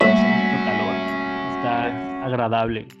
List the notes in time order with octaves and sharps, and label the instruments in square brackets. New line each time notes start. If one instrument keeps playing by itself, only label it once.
[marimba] G3 A3 A#3 [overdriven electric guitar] C#4 F#4 [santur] E5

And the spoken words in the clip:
12. Mucho calor, está agradable.